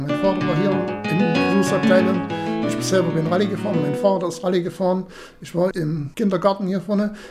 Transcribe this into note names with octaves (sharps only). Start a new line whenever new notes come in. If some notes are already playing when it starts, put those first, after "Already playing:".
D2 D4
A3
D3
F#3
G#2
G#2
G#3
B3
F#2 C#4
F#2
D3
A3
G#2
G#2
E3
A3
B2 D4
B2
F#3
A3
A2
A2
F#3
B3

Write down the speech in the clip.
Mein Vater war hier in der Versuchsabteilung. Ich selber bin Rallye gefahren. Mein Vater ist Rallye gefahren. Ich war im Kindergarten hier vorne